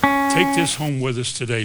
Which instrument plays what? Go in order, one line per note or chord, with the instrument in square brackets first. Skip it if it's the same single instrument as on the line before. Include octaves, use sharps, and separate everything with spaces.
[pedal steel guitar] C#4